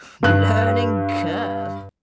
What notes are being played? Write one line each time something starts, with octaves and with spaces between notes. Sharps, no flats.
G2 F#6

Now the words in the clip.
Learning curve?